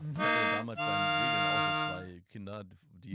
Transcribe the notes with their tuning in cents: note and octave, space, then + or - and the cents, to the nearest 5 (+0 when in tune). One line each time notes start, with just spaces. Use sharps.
A#3 -20 D#4 +0
D#3 -25 F5 +0